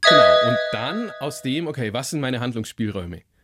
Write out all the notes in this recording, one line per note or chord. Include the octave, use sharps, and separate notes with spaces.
B4 D#5 E5 D#6 G#6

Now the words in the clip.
Genau. Und dann aus dem, okay, was sind meine Handlungsspielräume?